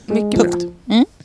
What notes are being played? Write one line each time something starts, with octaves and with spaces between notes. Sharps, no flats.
G#3
F3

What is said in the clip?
Mycket bra. Punkt.